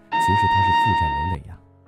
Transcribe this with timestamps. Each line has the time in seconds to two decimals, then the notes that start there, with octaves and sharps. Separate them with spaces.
0.12 A#5